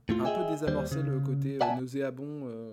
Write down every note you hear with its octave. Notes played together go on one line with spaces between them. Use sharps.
A2 A3 F4
G#4 C5 D#5 E5 G5 G#5
D#2 G3 C5
C#3
D5 E5 F#5 G#5 A5